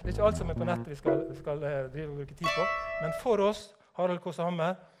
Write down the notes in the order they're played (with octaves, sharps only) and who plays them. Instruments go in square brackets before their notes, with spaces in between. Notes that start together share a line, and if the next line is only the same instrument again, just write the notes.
[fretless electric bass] G#1
E2
E1
A#2
[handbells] E4 F#4 A#4 B4 E5
[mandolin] D5 E5 C#6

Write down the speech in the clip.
Det er ikke alt som er på nettet vi skal, vi skal uh, drive og bruke tid på. Men 'For oss' Harald Hammer.